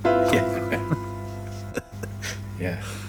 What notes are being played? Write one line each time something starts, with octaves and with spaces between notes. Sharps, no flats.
C4 E4 F4 B4 E5 B5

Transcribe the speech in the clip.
Yeah. yeah.